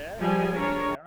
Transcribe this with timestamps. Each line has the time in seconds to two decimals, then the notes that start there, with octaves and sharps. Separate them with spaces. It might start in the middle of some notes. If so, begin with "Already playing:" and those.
0.20 F3 G3 G#4 G#5
0.54 D4 G#4 A#4 C#5